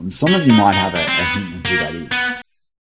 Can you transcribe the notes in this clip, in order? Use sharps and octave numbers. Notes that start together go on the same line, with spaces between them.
C#4
D#4
D#4
D4
C4
B3
A#3
B3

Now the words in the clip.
And some of you might have a, a hint of who that is.